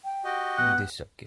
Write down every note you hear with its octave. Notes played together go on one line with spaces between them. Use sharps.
G5
F#4 G4 D#5
B3 F#5